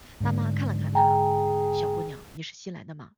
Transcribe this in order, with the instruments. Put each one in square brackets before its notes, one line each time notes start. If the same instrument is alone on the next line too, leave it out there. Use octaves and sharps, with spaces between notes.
[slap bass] G#2 D3
[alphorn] G#4 [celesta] G5 G#5 A#5